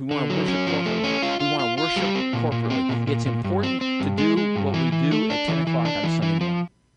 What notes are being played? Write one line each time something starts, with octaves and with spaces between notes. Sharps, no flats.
D3
F#3
C#4
F3
A3
C#4
F4
F4
F4
F4
G3
C4
A#2
A#2
C4
A#2
A#2
A#2
G2
C4
C4
G2
G#3
G#3
G2
E3
E3
A3
D4
E3
E3
D4
E3
E3
F3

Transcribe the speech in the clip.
We want to worship corporately. We want to worship corporately. It's important to do what we do at 10 o'clock on Sunday morning.